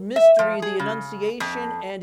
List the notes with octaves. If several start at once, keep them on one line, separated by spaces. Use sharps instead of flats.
E5
F3
G#4
C#3
F2